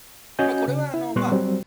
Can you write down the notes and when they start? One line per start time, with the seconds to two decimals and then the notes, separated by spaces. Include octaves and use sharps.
0.39 C#4 F#4 D#5 G#5 G6
0.68 C#3
0.94 E4
1.16 A#2 G3 B3 C6 C#6 F#6
1.32 F#3 G3 C4